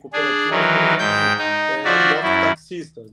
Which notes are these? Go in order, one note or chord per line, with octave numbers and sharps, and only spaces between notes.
D4 G#4
D#3 E3 F#3
G#2 G5 G6
D#4
F3 F#4 D5 E5
F#2 E4